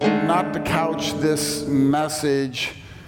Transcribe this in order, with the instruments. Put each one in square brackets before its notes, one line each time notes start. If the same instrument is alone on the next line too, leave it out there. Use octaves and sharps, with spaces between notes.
[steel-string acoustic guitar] D3 D#3 G#3 A3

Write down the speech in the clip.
not to couch this message